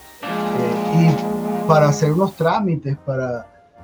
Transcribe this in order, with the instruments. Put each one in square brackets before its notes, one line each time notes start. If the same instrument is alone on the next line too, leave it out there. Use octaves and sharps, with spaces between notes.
[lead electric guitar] A#2 [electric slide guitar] F3 D4 [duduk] G#3